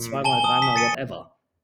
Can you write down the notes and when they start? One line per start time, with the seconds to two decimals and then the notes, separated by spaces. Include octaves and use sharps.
0.24 G#5 A5 G7
0.44 D#6
0.62 B6
0.76 A6 C#7 D#7